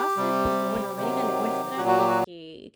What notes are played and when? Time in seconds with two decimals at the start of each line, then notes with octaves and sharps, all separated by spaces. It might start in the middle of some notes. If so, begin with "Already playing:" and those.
Already playing: G4
0.17 C3 G3
0.97 C3 D#3 F#3 G4
1.77 A#2 F#3 F#4
1.88 F#4
1.98 G4
2.08 F#4